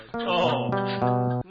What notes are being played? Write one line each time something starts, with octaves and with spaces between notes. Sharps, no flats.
A#3
B2
G3
B2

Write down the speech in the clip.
うん。